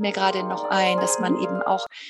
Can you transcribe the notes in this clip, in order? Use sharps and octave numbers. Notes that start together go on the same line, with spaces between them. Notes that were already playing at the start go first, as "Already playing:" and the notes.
Already playing: G#4 A#4 D5
F4
G4
D#4
D5
D5
C5
A#4
G#4
G#4
A#4
D5
F5
F5